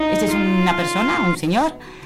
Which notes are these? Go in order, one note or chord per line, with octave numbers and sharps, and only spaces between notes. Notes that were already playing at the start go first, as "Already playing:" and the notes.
Already playing: D#4
F4